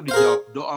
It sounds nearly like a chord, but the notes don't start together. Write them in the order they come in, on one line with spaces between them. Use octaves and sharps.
C5 F5 A#4 G#4